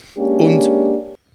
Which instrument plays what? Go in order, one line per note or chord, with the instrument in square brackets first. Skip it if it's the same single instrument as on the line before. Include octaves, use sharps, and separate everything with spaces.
[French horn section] G#3 A#3 C#4 D4 G4